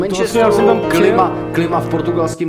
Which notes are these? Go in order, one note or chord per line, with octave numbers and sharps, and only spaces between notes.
F3
A#2
A#4 D5
F3
G#4 C5
A#2
F3 D#4
A#2
F3
A#2
F3
A#2
F3
A#2